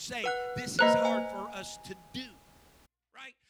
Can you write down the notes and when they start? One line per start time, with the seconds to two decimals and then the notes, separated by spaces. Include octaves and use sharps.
0.24 B4 F#5 F#6
0.79 A#3 B4 C5 D#5 A#5 F#6
1.05 G#5